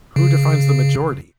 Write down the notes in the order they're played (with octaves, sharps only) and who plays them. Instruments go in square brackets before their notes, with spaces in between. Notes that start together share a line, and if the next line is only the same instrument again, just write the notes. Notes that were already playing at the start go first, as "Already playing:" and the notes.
[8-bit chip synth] C#3